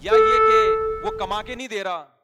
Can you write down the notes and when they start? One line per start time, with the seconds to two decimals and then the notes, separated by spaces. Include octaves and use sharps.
0.12 A4